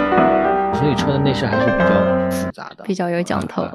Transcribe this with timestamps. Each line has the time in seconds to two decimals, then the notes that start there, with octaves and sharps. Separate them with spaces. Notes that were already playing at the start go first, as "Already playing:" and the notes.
Already playing: C2 B3 D4
0.12 F#4
0.17 C2 E4
0.44 G3 G4
0.72 E1
0.99 G2
1.25 G2
1.52 C4 C5
1.60 D5
1.68 C5
1.80 F#2 C5
2.07 C4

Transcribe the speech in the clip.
啊。所以车的内饰还是比较复杂的，比较有讲头。